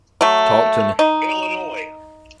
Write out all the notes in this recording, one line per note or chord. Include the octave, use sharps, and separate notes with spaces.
F#3 A3
D#4